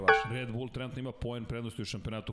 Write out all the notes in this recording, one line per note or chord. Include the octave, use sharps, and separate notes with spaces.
A4 G5 C#6 F#6 G#6 D7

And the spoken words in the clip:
vaš. Red Bull trenutno ima poen prednosti u šampionatu